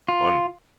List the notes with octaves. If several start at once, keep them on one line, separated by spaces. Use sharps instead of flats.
F4